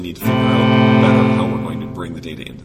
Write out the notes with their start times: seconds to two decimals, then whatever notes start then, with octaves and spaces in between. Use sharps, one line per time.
0.21 A2 C3